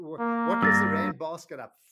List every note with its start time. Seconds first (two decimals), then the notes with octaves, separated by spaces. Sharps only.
0.20 A#3
0.62 G2 E6 A6 A#6